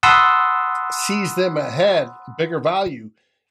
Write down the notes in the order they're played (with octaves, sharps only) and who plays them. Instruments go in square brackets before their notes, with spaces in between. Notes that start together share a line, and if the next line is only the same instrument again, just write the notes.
[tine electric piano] F#5 A5 B5 C6 D#6 E6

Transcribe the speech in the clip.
sees them ahead, bigger value,